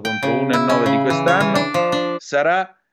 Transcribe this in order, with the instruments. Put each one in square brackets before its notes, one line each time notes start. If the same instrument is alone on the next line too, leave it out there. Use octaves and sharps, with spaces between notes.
[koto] G5
C#3
E4
C#4
C#3
E3
C#5
E3
D4
F3
D4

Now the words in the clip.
contro 1,9% di quest'anno, sarà